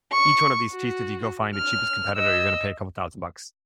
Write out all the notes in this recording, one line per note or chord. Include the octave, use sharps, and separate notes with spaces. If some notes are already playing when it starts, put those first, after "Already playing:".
C#6
F#4
F6
D#5 E6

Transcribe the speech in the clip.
Each one of these pieces, if you go find the cheapest competitor, you're going to pay a couple thousand bucks.